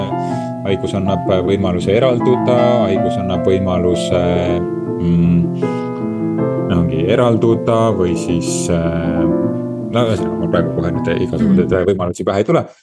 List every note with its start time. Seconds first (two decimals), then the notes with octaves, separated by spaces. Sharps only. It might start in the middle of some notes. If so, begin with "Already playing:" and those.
Already playing: C3 G#5 B5
0.11 F3 F5 A5
0.30 B2 E5 G#5
0.68 C3 E5 G#5
0.87 F3
1.06 C3 F5 A5
1.26 F3
1.44 A2
1.63 F3
1.82 C3
2.01 E3
2.20 A2 G#5 B5
2.33 F5 A5
2.39 E3
2.45 F5 A5
2.58 A2 E5 G#5
2.77 E3
2.96 B2 D5 F5
3.34 B2 C5 E5
3.72 A2 E5
3.83 D5
3.91 F3 C5 E5
4.10 C3 B4 D5
4.23 A4 C5
4.29 F3
4.35 G#4 B4
4.48 A2 F4 A4
4.67 E3
4.86 B2 F4 A4
5.24 C3
5.43 F3
5.62 B2 G#4 B4
6.00 A2
6.19 E3
6.38 C3 A4 C5
6.57 F3
6.76 C3
6.95 E3
7.14 C3 B4 D5
7.33 F3
7.52 B2 A4 C5
7.90 A2 G#4 B4
8.03 F4 A4
8.09 E3
8.15 D4 F4
8.28 C3 C4 E4
8.47 F3
8.66 C3
8.85 F3
9.04 A2 C4
9.16 C4 E4
9.23 F3
9.30 D4 F4
9.43 B2
9.80 A2
10.00 F3
10.18 A2 F4 A4
10.37 E3
10.55 C3 B4 D5
10.75 E3
10.94 B2 G#5 B5
11.33 C3
11.51 E3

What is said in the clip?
haigus annab võimaluse eralduda, haigus annab võimaluse mm, ongi eralduda või siis äh,. no ühesõnaga, mul praegu kohe nüüd igasuguseid mm võimalusi pähe ei tule,